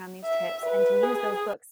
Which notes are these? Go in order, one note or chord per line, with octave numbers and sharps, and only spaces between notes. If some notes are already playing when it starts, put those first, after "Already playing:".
E5
B4
G#4